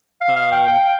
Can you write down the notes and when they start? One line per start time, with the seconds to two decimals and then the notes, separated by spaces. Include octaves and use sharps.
0.21 F5
0.36 F5
0.52 G5
0.67 G5